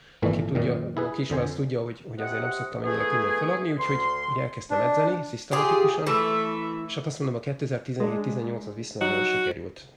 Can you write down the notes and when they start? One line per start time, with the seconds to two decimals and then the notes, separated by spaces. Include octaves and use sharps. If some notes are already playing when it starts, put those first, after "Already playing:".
0.22 G#1 A#2 E3 A3
0.55 F#2 A#2 D#3
0.97 E4 G#4 B4
1.30 F2 D3 C5 G#5
2.18 C3 D#5 F#5
2.84 E3 A3 B3 G#4
3.78 D2 C6
4.70 D4
5.51 F4 G4 G#4
6.07 E3 A3 E5
8.00 G#3 D4
9.01 F#3 D#4 F#4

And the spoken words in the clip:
aki, tudja, aki ismer, az tudja, hogy, hogy azért nem szoktam ennyire könnyen feladni, úgyhogy ugye elkezdtem edzeni szisztematikusan, és hát azt mondom, a 2017-18 az viszonylag jól sikerült.